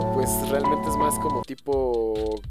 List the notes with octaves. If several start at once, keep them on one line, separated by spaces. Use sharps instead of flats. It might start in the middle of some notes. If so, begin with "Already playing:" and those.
Already playing: A2 F#3 A5
B5
B5